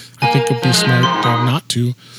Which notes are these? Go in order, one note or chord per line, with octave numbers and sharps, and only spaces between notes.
A#3 G#5
F3
G#3
F3
C3 C6
G#2
A#2 D#6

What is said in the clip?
I think it'd be smart uh, not to.